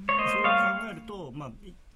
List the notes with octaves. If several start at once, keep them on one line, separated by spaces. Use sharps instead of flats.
C#5
A#3 C5 D#5
G3 C#5 F5